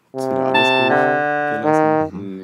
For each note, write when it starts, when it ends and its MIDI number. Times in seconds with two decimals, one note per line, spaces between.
0.15 1.17 48
0.55 0.87 81
0.89 1.65 50
1.64 2.03 51